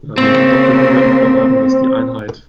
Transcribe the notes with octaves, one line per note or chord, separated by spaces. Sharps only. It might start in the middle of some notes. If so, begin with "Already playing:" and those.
C#3 A#3 C4